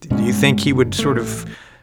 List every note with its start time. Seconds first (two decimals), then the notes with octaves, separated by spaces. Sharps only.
0.10 G2 B2 G#3 C#4
0.67 F#1
0.99 A1 A3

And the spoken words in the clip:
Do you think he would sort of,